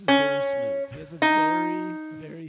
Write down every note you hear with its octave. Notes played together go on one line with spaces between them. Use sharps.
C#4
D#4